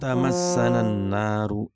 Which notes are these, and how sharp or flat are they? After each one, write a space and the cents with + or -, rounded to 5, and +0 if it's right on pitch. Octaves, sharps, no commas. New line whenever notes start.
F3 +30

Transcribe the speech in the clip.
تمسنا النار